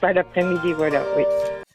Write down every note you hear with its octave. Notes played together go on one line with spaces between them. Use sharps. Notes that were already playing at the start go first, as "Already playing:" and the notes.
Already playing: A#2 A#3
A#2 A#3 C5 F5
G4
A#4
C5
D3 G3 A#3 A#4 D5
D3 G3 A#3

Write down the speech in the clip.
Pas l'après-midi, voilà, oui.